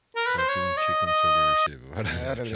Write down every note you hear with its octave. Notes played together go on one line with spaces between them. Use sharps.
A#4
B4
C5
C#5
D#5
D#5